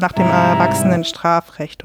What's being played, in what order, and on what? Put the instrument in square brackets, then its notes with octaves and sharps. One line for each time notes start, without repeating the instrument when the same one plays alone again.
[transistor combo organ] G#2 C3 G3 [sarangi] E4 [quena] A#5